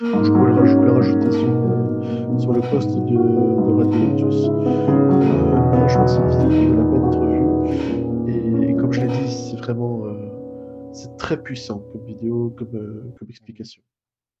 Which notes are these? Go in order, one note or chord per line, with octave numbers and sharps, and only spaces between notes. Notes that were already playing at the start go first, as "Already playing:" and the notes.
Already playing: A#3
G#2
F#3
C#4
A#3
G#2
A#3
B2
F#3
B2
A#3
B2
B3
G#2
F#3
F#4
B3
G#2
B3
C#3
G#3
E4
B3
C#3
F#3
E2
B2
B3
F#3
E2
D#4
A#2
G#3
F#4
D#4
A#2
C#4
A#2
A#3
A#2
C#4
A#2
B3